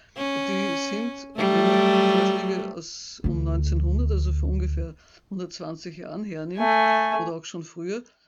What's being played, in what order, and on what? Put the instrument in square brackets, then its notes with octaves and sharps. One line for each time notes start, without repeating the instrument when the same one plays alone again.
[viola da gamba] C#4
F#3 G3 A3
[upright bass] D2 F4
[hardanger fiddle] A3 G#5